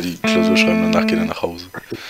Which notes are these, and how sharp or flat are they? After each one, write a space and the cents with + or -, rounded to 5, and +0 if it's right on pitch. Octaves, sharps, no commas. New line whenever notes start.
A3 -5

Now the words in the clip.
die Klausur schreiben, danach geht er nach Hause.